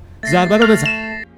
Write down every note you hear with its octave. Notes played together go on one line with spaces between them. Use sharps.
A3 A6 A#6 C7
F6
E7